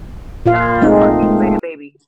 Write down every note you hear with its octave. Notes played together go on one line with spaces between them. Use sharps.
A#2 F4 F5
G#3 A3 C4 D#4
G#3 A3